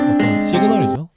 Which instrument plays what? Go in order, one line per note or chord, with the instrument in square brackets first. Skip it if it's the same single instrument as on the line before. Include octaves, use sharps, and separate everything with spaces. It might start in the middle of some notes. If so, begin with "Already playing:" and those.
Already playing: [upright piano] C4 [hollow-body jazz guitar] D4
[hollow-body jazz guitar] G#3
[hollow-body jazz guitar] C3 [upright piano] C4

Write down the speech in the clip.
어떤 시그널이죠.